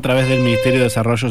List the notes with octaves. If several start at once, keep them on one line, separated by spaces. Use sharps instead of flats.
C5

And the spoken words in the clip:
través del Ministerio de Desarrollo